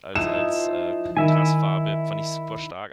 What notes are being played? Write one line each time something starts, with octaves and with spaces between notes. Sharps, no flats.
F3 D#4 E4 E7
D#3 E4 E5 G#5